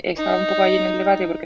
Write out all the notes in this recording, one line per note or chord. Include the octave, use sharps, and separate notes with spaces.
D#4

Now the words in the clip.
estaba un poco ahí en el debate porque